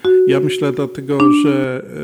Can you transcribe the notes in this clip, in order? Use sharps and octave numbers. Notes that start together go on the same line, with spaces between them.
F#4
D4